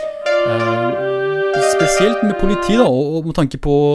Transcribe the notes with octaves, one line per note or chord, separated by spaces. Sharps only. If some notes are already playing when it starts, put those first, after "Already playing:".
Already playing: D5 D#5
F4 D5 F5
D5
G4
F5
D#5
D5 F5
D#5 G5
F4